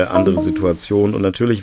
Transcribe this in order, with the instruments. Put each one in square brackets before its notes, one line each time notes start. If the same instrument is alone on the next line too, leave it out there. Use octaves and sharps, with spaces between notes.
[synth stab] E4
G3
D#4